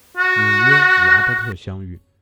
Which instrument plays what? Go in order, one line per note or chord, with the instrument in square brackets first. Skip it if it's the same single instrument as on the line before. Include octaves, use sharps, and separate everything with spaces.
[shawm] F#4